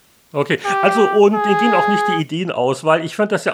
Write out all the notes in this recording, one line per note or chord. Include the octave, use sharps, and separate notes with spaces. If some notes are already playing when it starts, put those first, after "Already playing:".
G4
G#4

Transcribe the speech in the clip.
Okay, also und denen gehen auch nicht die Ideen aus, weil ich fand das ja